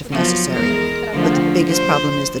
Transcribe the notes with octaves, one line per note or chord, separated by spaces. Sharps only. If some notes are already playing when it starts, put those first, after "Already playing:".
F3 F#3 B3
E2 G#3 A#4
D3 F3 A3
C5